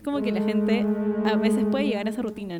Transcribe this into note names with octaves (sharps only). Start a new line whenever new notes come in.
G#3 A3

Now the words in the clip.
como que la gente a veces puede llegar a esa rutina,